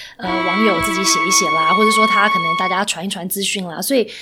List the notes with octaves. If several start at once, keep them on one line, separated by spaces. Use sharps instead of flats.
E4 C#6
C#6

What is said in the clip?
呃网友自己写一写啦，或者说他可能大家传一传资讯啦，所以